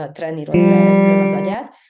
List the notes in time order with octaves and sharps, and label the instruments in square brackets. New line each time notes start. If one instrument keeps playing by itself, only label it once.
[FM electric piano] F3 [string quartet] G3